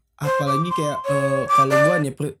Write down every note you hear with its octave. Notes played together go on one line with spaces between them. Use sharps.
C5
D6
C6
C#5
D6
D5